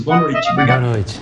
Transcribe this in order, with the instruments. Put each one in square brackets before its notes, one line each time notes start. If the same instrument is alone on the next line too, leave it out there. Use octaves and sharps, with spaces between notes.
[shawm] D#5 [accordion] F#5
[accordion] D#5 [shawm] E5
[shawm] D#5 [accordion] F5
[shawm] D5 [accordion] F#5
[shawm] D5 [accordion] F#5